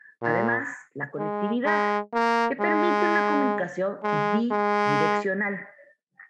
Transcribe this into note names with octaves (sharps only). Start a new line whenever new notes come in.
A#2
G#3
G#3
A#3
G#3
G#3
G#3